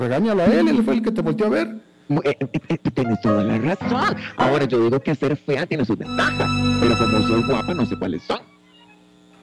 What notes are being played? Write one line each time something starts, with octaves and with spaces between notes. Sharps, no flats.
A3 B3
F5
C#5 D#5
E2 G#2
D3 E4 F4 C#5 B5 F6
G1 B3 E6